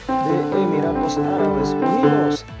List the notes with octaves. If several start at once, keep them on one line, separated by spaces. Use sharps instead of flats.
C4
D3
G3
D3
C4
D3
G3
D3
C4
D3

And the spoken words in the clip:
de Emiratos Árabes Unidos.